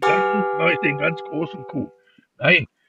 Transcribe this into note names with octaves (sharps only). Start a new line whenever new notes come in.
G4 B4 F#5 G#5 D6 F6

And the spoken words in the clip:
dann mache ich den ganz großen Coup. Nein,